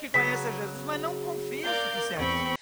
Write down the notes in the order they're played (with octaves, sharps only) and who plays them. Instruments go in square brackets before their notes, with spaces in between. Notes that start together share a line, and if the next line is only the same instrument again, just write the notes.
[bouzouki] C#3 F#3 [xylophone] B6
[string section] A#4 D5 F5 [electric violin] G6
[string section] E2 C4 C#6 [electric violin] G5 B5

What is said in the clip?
que conhece a Jesus, mas não confia o suficiente.